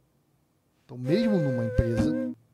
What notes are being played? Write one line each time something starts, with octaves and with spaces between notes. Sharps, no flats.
C5
B3 D#4